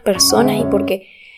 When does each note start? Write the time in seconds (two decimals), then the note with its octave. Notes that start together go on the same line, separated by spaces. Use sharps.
0.15 F#2 C#6
0.30 F#5
0.37 D3 G#3
0.44 E5
0.59 F#2 C#5